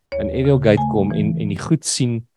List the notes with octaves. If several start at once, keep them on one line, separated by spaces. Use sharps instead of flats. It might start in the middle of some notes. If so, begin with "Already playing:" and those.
D#2 C#5
C#3
A3 G#5
E3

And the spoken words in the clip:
in Ariel Gate kom en en die goed sien,